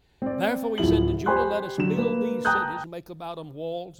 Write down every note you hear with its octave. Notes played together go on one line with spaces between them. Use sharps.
C4 D5
D1 F3 E4 F#7
G4 C5 G#5 B5 C6 F#6
D3 F#3 E7
A#3 B4
G5 A5 A#5 D#6 F#6 G6